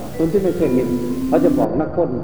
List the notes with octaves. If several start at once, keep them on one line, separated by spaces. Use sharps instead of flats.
B4
A4
F4
B3
C4
C4
D4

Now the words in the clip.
คนที่ไม่ใช่มิตรเขาจะบอกนักพ้น